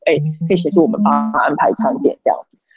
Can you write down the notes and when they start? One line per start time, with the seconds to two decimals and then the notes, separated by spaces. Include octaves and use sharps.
0.16 D3
0.25 D#3
0.41 E3
0.56 F3
0.72 G3
0.86 A3
0.98 G#3
1.08 A3
1.79 A3
1.90 C4
2.00 C#4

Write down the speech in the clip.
哎，可以协助我们帮他安排餐点这样子。